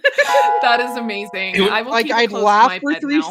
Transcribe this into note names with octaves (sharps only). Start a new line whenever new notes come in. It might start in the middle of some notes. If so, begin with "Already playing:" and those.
B4 F5 G#5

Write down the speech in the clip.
that is amazing. It I will Like I'd laugh for three now.